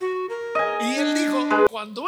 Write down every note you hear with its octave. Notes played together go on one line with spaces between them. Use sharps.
F#4
A#4
D#5 G#5
D4
G#3 B4